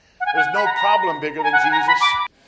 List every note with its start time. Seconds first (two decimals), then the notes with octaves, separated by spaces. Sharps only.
0.20 F#5
0.26 G#5
0.36 F#5
0.56 B5
0.65 A#5
0.75 A#5
1.39 A#5
1.43 G#5
1.53 F#5
1.63 G#5
1.72 A#5
1.87 B5
2.01 D6